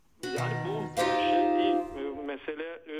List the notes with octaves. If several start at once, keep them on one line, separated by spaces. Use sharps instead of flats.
F#4
B2 D#3
D#4 F4 G4 C5 F5